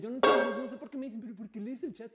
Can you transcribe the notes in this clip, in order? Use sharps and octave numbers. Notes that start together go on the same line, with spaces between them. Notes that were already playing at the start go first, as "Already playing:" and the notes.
C5 C#5